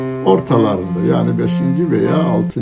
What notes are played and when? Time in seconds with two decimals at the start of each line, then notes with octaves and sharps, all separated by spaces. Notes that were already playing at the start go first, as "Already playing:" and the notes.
Already playing: C3
0.48 C#3
0.80 F3
1.42 F3
2.05 F3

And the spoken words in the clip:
ortalarında yani 5. veya 6.